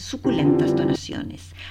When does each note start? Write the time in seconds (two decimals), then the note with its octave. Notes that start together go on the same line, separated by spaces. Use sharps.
0.24 C3 E3
0.45 D3 F3
0.65 E3 G3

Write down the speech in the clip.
suculentas donaciones,